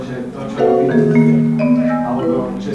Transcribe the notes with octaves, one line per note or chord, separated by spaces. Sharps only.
F#4 A4 B4 C5 F5 F#5
D#3 E3 A#3 G#4
D#3 A#3
B3 D5 D#5
G#5 E6 G6 A#6
E4 B4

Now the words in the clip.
že to, čo robím, mi ide. Alebo že